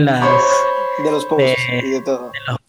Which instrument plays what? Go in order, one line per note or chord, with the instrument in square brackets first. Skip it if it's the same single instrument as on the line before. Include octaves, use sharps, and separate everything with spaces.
[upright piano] C5 C#5 B5 C#6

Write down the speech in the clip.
las De los posts De- y de todo. de los